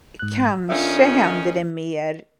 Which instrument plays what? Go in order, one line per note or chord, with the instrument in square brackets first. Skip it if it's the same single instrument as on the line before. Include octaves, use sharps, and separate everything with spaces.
[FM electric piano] G#2 F#6
[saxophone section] F2 D#3 C#4 [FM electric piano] D4 F4 E5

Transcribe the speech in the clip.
Kanske händer det mer